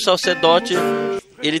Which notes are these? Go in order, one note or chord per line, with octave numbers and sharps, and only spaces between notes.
C4 A6 D#7
D3 G3 A#3 F5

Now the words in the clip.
sacerdote. Ele